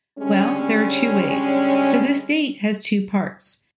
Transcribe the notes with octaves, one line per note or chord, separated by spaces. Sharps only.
D3 G3 G#3 C#4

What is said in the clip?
Well, there are two ways. So, this date has two parts.